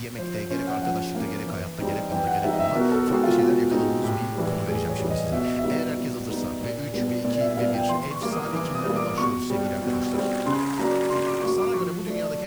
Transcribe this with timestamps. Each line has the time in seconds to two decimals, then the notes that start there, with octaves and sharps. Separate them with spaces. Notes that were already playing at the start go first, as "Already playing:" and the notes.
0.18 F3 C5
0.35 C5
0.50 A#3 C#4 C5
0.67 F#5
0.82 F3 F#5
1.15 A#3 C#4
1.47 E3
1.78 G3 C4 D#4
2.11 E3 G5
2.27 F#5
2.44 G3 C4 D#4 E5
2.53 D#5
2.60 E5
2.75 B2 A#4
2.91 A4
3.07 G#3 C4 D#4 F#4
3.23 F4
3.39 B2 F4
3.71 G#3 C4 D#4
4.03 A2 G4
4.36 E3 G3
4.68 A2 G#4
4.89 C#5
5.00 E3 G3
5.10 D#5
5.32 B2 E5
5.45 D#5
5.59 E5
5.64 G3 B3 D#4
5.96 B2
6.29 G3 B3 D#4
6.61 A#2
6.93 G3 B3 D4
7.25 A#2 D5
7.41 E5
7.57 G3 B3 D4 F5
7.73 G5
7.89 E3 C6
8.11 C#6
8.21 G3 A#3 D6
8.32 D#6
8.53 E3 D6
8.75 D#6
8.85 G3 A#3
8.96 D6
9.17 B2 C#6
9.50 G3 C4
9.82 B2
10.14 G3 C4
10.46 C#3 C6
10.78 F#3 A#3 D4 A#5
11.10 C#3 C6
11.26 D6
11.42 F#3 A#3 D4 C#6
11.58 D6
11.74 F3 C#6
12.06 A3 D4